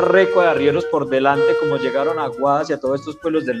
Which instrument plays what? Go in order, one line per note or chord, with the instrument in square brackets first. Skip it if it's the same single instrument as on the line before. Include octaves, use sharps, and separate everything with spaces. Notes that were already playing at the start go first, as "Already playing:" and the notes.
Already playing: [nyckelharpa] A#4
A#4
A#4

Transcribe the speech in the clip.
recua de arrieros por delante como llegaron a Guadas y a todos estos pueblos del